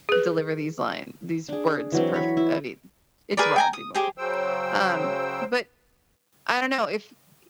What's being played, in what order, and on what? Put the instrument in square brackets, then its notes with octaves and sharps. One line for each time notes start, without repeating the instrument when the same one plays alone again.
[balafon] G#4 B4
[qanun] D4 G#4
E3 F#3 C4
C#5 B5
E4
[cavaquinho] G#4 A#4 B4 D5
G5 G#5 A#5
D#6
G4 G#4 C5
[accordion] C#3 F#3 C5 G5 E6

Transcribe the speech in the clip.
deliver these lines, these words. Perfect. I mean, it's Ronald D. Moore. Um, but I don't know if